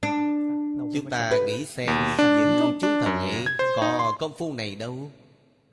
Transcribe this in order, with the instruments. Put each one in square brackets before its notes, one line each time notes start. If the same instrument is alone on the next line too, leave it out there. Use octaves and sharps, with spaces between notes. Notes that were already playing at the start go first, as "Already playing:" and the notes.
[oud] D4
B4
[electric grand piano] D#2
D4
D4
F#2
G#6
C5
D#4
C6